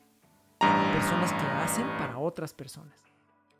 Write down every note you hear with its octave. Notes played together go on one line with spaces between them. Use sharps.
A1 G2 A#5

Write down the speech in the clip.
Personas que hacen para otras personas.